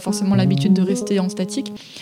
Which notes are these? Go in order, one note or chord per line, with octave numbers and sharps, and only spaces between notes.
G#3
B2
C#3
F#3
B3
G#3